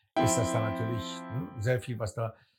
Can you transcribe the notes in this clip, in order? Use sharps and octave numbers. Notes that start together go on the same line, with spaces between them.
F3 C4 E4 G5